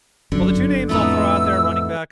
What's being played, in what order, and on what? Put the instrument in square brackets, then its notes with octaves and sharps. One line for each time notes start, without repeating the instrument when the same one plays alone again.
[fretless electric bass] G1 F#2 [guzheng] D3
[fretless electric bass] F2 A2 [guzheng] A3 B3 D#4 [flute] E6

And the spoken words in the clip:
Well, the two names I'll throw out there, running back.